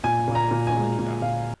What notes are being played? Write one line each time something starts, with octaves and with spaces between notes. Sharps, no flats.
A#2 G#5
A#2
A#5
A#2
G#5
G#3
A#2
A#2 F5